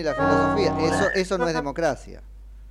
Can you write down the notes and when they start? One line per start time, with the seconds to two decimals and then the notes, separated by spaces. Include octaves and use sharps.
0.08 D#5
0.18 F#2 D#3 C#4 C#5
1.39 B3 B4
1.54 B3 B4